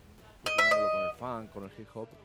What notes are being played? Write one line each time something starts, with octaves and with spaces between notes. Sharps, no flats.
D#5
E5
D#5